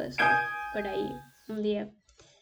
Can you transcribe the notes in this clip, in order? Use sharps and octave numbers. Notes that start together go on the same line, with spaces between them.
G#5 D#6 G6 G#6 D7